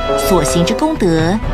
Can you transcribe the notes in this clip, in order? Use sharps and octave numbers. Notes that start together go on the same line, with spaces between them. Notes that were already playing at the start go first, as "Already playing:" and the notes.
Already playing: E5
C#3
C#3
C3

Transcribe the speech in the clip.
所行之功德